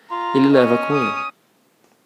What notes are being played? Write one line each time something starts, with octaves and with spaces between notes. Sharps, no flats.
F4 A#5
C#4 D#5
D#6